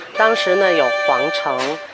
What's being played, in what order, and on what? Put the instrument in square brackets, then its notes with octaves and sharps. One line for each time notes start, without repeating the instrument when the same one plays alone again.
[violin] D5 G5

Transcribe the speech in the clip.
当时呢有皇城。